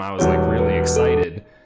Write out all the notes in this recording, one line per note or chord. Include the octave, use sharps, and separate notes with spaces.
E1 E2 B2 G3 C#5
B4
A4